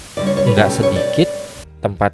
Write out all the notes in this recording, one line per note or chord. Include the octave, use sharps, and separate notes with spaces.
D2 C#3 G3 D5
C#5
C#5
B4
B2 A3 C#4 G4
A4
C#5
D5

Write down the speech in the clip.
nggak sedikit tempat